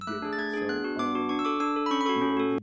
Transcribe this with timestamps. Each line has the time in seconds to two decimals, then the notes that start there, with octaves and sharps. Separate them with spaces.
0.01 E6
0.07 A3 F#6
0.22 D4 G#4
0.33 A6
0.38 A3 G#6
0.54 D4 G#4
0.69 B3 F#6
0.84 D4 F#4
0.99 B3 D6
1.15 D4 F#4
1.29 D4 C#6
1.39 E6
1.45 A4 D6
1.60 D4 E6
1.76 A4
1.86 B5
1.91 C#4 C#6
2.01 B5
2.06 F#4 A4 C#6
2.21 C#4
2.37 F#4 A4